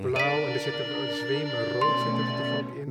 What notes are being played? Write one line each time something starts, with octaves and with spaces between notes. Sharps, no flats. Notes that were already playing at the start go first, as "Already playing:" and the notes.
D4 A#4 D5 B6 D#7
B2 A3 C#4 C6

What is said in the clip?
blauw en er zit een zwemen rood zit er toch ook in.